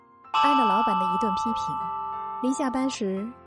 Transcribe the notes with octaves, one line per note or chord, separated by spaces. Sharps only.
A5 C6 D6 E6 E7 F#7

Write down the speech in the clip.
挨了老板的一顿批评，临下班时